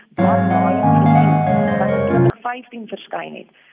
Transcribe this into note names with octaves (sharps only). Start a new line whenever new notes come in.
G#2 F#3 C4 C#5 F5
D#5 F#5
G#2 D#3 A#3 C#4 G#5
F5
D#5 F#5
F#2 C#3 G#3 C#5 F5
C5 D#5
A#4 C#5
C3 F#3 C#4 F4